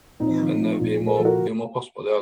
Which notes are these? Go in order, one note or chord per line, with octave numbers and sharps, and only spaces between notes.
A#2 C4 D#4
F3
F3
A#2
A#2
A#4
F3 A4
F#4 A#4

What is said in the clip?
Ja. Men uh, vi, må, vi, må, passe på det.